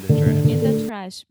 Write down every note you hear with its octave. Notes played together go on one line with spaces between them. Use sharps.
D3
D3
D3
A3